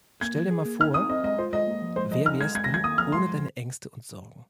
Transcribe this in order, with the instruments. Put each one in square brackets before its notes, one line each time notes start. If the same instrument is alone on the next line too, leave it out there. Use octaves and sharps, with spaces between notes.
[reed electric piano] A#3 [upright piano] G#6
[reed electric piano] F3
G#4
A#3
[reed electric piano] D#4 [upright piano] F6
[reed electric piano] C4 [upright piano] D#6
[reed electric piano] C4 [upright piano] D#5
[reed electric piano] G#3 [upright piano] D#5
[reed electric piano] F4 [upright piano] C5
[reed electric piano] G#3 [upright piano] D#5
[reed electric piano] A#3
F3
[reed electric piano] G#3 [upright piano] C5
[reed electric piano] F3 [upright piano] D#5
[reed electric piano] D#4 [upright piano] F6
[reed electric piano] G#3 [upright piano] G#6
[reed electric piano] G#3 [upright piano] G#6
[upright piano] A#6
[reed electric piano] D#3
[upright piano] G#6
[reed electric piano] A#3 [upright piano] D#6
[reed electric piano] F3 [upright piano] F6
[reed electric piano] G#3 [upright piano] C6
[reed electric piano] F3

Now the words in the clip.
Stell dir mal vor, wer wärst du ohne deine Ängste und Sorgen?